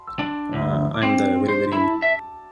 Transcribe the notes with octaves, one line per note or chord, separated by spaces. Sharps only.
D4
D2
C4
C5
E4
E5